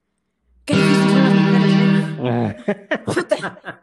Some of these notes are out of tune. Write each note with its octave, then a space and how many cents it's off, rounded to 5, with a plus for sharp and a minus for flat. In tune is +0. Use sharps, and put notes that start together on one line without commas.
D#3 +35 G3 +0